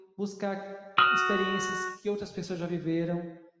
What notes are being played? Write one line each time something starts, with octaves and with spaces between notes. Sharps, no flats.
F#4 D#6 F6